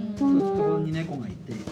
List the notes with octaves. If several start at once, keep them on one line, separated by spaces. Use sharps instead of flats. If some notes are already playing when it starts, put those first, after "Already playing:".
C#4
G4
G#4